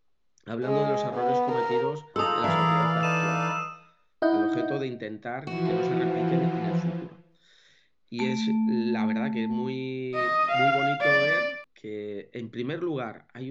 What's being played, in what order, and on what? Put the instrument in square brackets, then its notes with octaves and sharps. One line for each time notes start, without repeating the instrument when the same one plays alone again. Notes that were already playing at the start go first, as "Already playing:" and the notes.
[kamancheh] G#3
B3
A#4
[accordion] G#3 D#4 F4 [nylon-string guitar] A4 A5 [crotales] D#6 E6
[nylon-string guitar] E3 E5 [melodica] G#4 A#4 B4 [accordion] D5 F5
[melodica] D#4 A4 B4 [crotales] D#7 E7
[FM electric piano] D#4 E4 D#5 F#5 G6
[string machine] E3 F3 [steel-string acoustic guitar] F#4
[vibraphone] A3 A5
[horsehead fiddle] D#5
F5
D5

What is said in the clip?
hablando de los errores cometidos en la sociedad actual, al objeto de intentar que no se repliquen en el futuro. Y es la verdad que es muy, muy bonito ver que, en primer lugar, hay